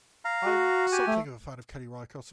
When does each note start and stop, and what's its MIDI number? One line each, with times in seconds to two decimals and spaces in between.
0.25 0.86 77
0.25 0.86 82
0.46 1.03 66
0.92 1.14 67
0.92 1.14 80
1.07 1.19 57